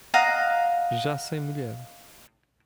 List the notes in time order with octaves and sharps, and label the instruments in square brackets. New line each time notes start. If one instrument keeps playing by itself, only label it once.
[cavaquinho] D#5 F5 F#5 A#5